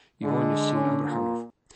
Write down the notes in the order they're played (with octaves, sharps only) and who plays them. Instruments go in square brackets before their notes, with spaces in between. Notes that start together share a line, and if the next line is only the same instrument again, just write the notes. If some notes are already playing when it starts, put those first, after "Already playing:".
[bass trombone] D3 [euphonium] G#3
[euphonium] C#4
A#2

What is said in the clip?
i on je sin Abrahamov.